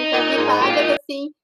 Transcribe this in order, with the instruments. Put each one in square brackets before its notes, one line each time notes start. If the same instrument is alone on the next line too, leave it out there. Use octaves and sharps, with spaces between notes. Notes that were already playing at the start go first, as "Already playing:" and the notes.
Already playing: [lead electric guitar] D#4
[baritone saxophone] A#2
G#2
[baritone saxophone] A#2 [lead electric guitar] G4
[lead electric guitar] F4
D#4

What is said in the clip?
Eu já vi vagas assim,